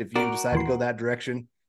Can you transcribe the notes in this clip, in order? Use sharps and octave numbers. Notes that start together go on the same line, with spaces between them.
F#4 A#4 D5 D6
D#2 E3 C6